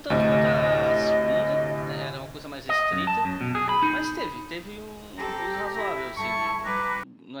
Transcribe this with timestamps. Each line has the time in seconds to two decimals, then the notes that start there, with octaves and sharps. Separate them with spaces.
0.10 D2 A2 C3 D#5
2.69 D#5
2.92 F#2
3.07 A5
3.25 F#2
3.41 B2
3.55 G#4
3.69 B5
3.82 D#4
5.18 C4 G4 A4 A#5
5.76 E4
6.17 G2 E4 A4 A5 C#6
6.64 G3 B4 A#5 D6 F#6